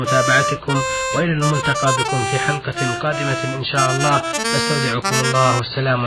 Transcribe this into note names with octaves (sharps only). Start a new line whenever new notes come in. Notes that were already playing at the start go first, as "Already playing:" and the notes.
D5
A#4
C5
D5
C5
A#4
D5
C5
A#4
A4
G4
F4
E4
F4
F4
F4
E4
E4
D4
A3
A#3
G3
A3
A#3
C4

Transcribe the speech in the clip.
متابعتكم وإلى الملتقى بكم في حلقة قادمة إن شاء الله. نستودعكم الله والسلام